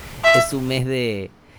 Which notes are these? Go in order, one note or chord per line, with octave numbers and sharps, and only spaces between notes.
E5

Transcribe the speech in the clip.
es un mes de,